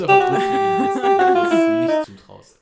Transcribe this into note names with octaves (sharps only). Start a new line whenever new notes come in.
G4
F#4
G4
G4
F#4
F4
E4
D#4